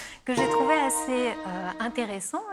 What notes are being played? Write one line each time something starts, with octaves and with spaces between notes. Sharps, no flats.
D#4 A#4 F5 A#5 C6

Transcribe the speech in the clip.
que j'ai trouvé assez euh, intéressant.